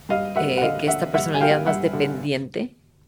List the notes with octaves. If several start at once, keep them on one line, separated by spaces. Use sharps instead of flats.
G2 D#5 F5
A#3 E5 F#5
F#5
D3 D#5 F5
D3 E5 F#5
G2 E5 F#5
G#5
A#3 F5 G5
G2 E5 F#5
D3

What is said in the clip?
eh, que esta personalidad más dependiente